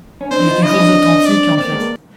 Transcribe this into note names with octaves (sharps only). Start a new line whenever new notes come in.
C#4
C4 D4 C5
D#4 F4
D4 E4 D#5
C#4
C4 D4
D5
A#3 C4 D5
G#3 A#3